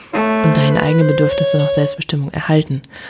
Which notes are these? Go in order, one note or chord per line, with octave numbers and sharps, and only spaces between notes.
A3 C#5
C5
B4
C5
C#5
C#5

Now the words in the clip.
und deine eigenen Bedürfnisse noch Selbstbestimmung erhalten?